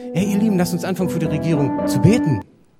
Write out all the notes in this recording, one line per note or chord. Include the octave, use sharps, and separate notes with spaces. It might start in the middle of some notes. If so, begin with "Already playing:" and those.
Already playing: B3
A2 F3 A3
E2 C3 G3 B3 B4
E3 E4
D4 D5
E2 C3 G3 D4 D5
D4 D5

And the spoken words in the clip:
Hey, ihr Lieben, lasst uns anfangen, für die Regierung zu beten.